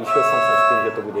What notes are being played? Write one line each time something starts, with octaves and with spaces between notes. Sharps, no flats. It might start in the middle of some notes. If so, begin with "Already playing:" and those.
C#5 E5